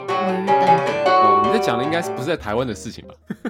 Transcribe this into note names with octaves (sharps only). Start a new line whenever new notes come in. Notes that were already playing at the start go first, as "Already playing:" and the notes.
Already playing: G3
A2 F#3 F#4
A2
C#3 G3 C#4
C#3 G3 C#4
C#4
A2 D3 D4
A2 F#3 F#4
G3
G3
A2
A2
G3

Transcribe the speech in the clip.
鮪鱼蛋饼。哦，你在讲的应该是不是在台湾的事情吧？